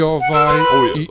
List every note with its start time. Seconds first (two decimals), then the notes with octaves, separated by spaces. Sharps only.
0.20 F#5
0.34 A#4 E6
0.47 B4 C6
0.59 B5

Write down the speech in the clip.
ovaj oh, i,